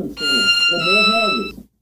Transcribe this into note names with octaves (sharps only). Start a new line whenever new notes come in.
F6
E6